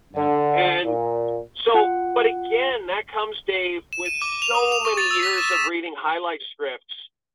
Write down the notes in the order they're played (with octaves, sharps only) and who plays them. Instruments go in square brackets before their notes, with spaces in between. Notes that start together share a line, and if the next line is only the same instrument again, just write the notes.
[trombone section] D3
A#2
[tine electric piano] F4 F#5
[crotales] E7
D#7
D6
F7
D#6
F7
C#6
A6
E6
B6
E7
E7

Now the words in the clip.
Yeah. And so but again, that comes, Dave, with so many years of reading highlight scripts